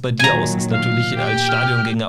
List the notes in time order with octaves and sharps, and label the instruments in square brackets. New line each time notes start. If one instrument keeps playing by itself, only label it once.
[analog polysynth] A#2 [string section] D#3 F#3 [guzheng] G#5 A#5
[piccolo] F5
[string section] G4 G5
[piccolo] F6